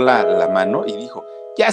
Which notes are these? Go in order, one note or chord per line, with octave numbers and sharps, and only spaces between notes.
G#4 B4 D#5 E5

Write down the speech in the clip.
la, la mano y dijo, ya